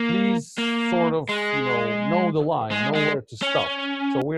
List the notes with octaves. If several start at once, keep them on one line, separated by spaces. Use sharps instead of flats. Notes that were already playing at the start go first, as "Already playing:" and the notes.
Already playing: A#3
A#3
G#3
G#3
G#3
C#4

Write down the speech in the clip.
please sort of you know know the line know where to stop so we